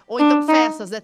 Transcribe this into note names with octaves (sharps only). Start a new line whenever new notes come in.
D4
D#4